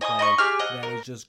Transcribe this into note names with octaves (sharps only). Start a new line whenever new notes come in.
D#5 G#5 B5 D#6
D#5 B5 C#6
G4 G#4 F6
D#5 F#5
A#4